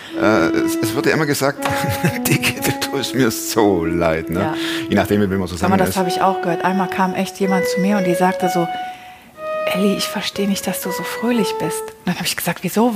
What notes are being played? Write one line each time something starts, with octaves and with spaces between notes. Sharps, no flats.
E4
C#4
B3
C#4
E4
D#4
E4
F#4
F#4
B4
C#5
F#5
D#5
C#5
B4
A4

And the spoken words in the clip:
äh, es, es wird ja immer gesagt, Dicke, du tust mir so leid. Ne? Ja. Je nachdem, wie man zusammen mal, das ist. habe ich auch gehört. Einmal kam echt jemand zu mir und die sagte so, Elli, ich verstehe nicht, dass du so fröhlich bist. Und dann habe ich gesagt, wieso?